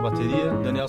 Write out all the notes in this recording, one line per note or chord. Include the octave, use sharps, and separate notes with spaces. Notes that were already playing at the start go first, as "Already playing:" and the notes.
Already playing: G#4
E3
C#4
G#2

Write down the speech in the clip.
bateria, Daniel